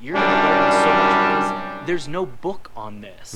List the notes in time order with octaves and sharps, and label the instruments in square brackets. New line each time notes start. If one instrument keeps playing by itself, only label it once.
[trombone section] C2 F#2 D#3 G3 C#4 D4